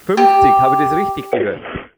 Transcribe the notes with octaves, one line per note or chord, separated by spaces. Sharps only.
G4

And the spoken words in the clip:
50, habe ich das richtig gehört?